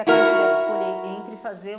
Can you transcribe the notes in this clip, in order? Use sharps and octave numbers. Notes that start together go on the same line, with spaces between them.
E4 F#4 A#4